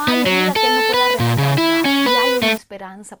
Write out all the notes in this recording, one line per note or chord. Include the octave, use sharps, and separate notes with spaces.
B3
F#3
A4
B4
A#2
C#3
E4
C#4
B4
A3